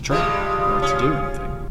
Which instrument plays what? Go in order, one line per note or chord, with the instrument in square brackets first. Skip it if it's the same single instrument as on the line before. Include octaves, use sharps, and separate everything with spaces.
[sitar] G2 G3 G#3 [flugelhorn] F4 [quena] D#6
[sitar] C#4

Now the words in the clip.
train or to do anything?